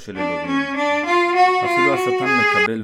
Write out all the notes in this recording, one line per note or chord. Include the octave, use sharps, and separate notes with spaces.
D4
C#4
D4
F4
F#4
F4
F#4
G#4